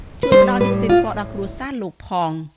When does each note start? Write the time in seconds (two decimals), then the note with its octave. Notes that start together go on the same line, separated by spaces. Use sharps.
0.23 B4
0.31 G3 C5
0.60 A2 B4
0.89 A2 F4